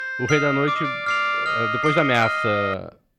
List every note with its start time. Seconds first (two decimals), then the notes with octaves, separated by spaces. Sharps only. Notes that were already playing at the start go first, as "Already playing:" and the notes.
Already playing: C5
0.28 D#5 F6 C7 F7
0.67 D5 D6
0.75 D#5
0.83 D5
1.06 D5 F6 C7 F7
1.45 D#5 F6
1.83 D#5 C7 G7
2.22 F6